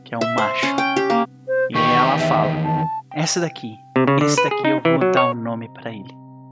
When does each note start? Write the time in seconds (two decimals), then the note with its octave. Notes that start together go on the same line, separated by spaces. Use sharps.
0.21 E5
0.38 C5
0.63 C#4
0.78 G5
0.96 G4
1.10 A#3
1.48 C5
1.75 E2 D#3 G4 C#6
2.19 E5
2.64 A5
3.96 C3
4.07 C#3
4.21 D3
4.38 B4
4.51 G#4
4.65 D#4
4.85 E3
5.01 F#3
5.17 C#5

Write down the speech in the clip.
que é um macho. E aí ela fala: Essa daqui, esse daqui eu vou dar um nome pra ele.